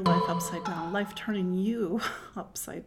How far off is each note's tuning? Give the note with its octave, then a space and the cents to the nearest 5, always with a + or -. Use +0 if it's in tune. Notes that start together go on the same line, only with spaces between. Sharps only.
F3 -30 A4 +5 B5 +0
G#5 +5 E6 +0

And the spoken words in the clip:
life upside down, life turning you upside